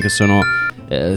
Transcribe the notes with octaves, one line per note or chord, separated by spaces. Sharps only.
A6
D7
F6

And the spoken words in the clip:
che sono eh,